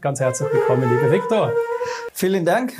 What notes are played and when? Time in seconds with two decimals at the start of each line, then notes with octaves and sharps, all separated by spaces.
0.20 C5
0.40 A4
0.50 G#4 A#4
0.60 A4
0.70 G#4
0.81 A4
0.96 A#4
1.11 B4
1.31 C5
1.41 A#4
1.55 A#4
1.69 B4
1.81 A#4